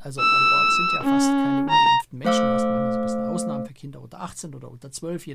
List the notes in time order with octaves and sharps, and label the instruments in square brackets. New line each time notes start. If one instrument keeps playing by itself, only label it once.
[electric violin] E6
C#4
A#5
[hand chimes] A3 C5 F5 D6 E6